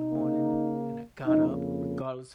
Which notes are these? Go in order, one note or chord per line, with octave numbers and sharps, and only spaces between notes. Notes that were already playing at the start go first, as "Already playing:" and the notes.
Already playing: D#4
C#3 A#3
F2 C#3 A#3 D#4